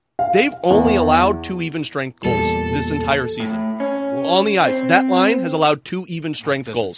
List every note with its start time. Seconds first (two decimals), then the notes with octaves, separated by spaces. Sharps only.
0.19 F5
0.70 E2
2.25 E2 A#2 G3 A4
3.40 A2
3.80 C#4
4.64 C4